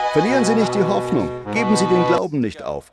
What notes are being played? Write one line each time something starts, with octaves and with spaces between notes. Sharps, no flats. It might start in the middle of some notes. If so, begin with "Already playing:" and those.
Already playing: F#4 B4 D#5 G#5
B2
G#2
B2 B3 D#4 B4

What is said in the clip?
Verlieren Sie nicht die Hoffnung, geben Sie den Glauben nicht auf.